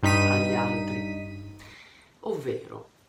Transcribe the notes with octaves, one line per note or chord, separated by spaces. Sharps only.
G2 D#4 B6 D#7